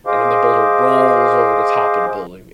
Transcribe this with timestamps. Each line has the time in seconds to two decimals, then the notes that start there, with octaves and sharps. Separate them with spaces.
0.07 G#4 C5 D#5 F5 D6